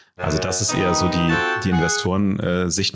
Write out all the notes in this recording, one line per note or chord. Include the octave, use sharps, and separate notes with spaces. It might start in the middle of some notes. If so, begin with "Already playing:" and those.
F#2
C3 D#3 B3 D#4
C4 F4 F#4 A4 G5 A5
G#4 F#5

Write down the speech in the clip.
Also das ist eher so die, die Investoren-Sicht.